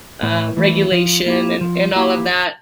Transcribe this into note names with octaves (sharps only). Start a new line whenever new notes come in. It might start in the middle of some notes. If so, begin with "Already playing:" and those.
A2
E3 A3
F3
A#3 E4 G4
F3
A#3 E4 G4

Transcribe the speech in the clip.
um, regulation and, and all of that.